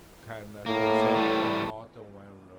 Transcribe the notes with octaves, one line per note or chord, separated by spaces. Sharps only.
A2 A#3
E3 G3 A3